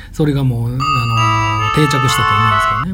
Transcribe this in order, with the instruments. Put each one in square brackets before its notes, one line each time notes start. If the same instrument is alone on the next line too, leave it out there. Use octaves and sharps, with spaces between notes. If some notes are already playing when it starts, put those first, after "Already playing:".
[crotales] D6 D#6
[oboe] E4 [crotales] F7
[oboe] A4
[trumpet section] F#5 C6 C#6 [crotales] E6
[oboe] E5